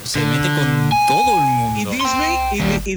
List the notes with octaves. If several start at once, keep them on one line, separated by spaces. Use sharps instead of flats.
D3
G#5
G5 C6
D#2 G3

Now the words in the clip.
se mete con todo el mundo. y Disney y, Di- y